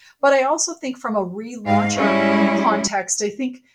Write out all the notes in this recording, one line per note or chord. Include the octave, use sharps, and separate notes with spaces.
G#2 F5
G3 G#3 C#4 E4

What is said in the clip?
But I also think from a relauncher context, I think